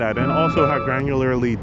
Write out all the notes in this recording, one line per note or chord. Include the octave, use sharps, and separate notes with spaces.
E3 C#4 D6 E6
A4 C#5